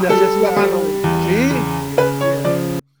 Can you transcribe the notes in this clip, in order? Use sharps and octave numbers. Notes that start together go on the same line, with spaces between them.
G3 A4
G3
E2
C#3
C#3 B4
C#5
F3 D5